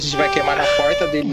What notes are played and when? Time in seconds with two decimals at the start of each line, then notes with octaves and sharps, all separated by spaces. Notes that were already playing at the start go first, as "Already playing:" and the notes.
0.12 G4
0.61 D5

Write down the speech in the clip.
gente vai queimar na porta dele.